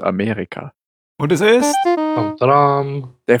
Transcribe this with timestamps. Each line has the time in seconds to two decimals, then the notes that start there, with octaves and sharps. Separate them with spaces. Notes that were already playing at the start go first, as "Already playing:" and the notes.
1.61 D4
1.73 G5
1.85 F4
1.97 D#4